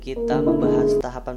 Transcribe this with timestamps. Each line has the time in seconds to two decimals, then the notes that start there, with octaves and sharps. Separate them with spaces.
0.16 A#3
0.31 D3
0.46 E4
0.63 G#3
0.79 G#3